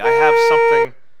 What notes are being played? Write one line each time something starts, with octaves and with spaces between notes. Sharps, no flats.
A#4